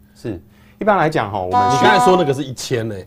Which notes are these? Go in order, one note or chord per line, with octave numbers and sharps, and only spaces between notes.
B3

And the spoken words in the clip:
是。一般来讲哈，我们你刚才说那个是一千呢？